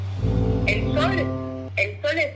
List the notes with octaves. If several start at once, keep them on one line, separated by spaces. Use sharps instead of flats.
A1 F2
C3